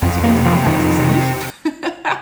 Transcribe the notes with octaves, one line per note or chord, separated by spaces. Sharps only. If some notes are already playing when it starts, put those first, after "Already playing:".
F2
A#3
C3
F3
F2 D#3
C3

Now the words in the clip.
Also der Drata ist es nicht.